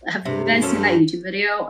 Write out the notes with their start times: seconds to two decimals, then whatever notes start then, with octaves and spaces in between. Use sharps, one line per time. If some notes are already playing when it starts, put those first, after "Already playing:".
0.25 G2 C3
0.44 G2
0.50 G#2
0.62 F#2 F3 A3 C#4
0.74 G2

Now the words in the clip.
Have you guys seen that YouTube video?